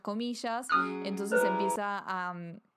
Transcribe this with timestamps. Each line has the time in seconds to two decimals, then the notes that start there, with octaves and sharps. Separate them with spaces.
0.69 F#3 C#4 G#4 D#6 F6 F#6
1.32 G3 E4 G#4 B4 C5 A#5